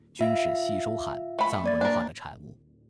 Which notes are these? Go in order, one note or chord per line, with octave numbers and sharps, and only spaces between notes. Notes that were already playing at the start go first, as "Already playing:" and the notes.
F4 E5 F5
A3 B5
A#3 D5 A6
D4 A#4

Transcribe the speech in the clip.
均是吸收汉藏文化的产物。